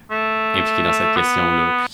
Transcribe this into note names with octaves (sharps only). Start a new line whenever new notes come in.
A3
B3